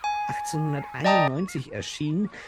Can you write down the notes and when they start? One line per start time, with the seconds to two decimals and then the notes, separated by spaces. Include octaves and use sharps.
0.04 G#5
1.04 D5 D#5 G5 A5 A#5 D#6